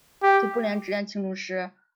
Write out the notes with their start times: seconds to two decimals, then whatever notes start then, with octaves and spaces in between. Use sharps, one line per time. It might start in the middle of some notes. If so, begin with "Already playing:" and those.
0.23 G4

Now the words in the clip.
《就不连执业庆祝师》，